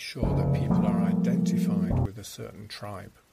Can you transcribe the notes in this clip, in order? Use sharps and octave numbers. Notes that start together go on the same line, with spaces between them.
F1 A#2 C#3
F3 G3 A3 A#3
E1 F2 C3